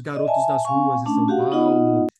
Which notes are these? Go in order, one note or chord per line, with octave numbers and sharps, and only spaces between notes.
D5 D#5
E5 G#5 A5
C4 F5 G#5 C#6
A3 C#4 D4 A5
F#4 G4 F5 F#5
B3 D#4 F4 D#5 F#5